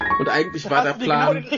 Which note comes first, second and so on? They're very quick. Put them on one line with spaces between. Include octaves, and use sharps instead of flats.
G#6 A#6 C#6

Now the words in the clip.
Und eigentlich war der genau Plan.